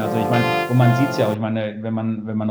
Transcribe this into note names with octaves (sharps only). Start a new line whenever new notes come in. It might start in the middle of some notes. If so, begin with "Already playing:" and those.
Already playing: G2 D3 F3
F4
A2 F3 F4